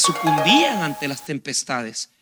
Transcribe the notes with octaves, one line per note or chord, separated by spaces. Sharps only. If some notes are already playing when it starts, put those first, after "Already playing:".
C#6
F5
G#5
D#5
G#5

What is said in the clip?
sucumbían ante las tempestades.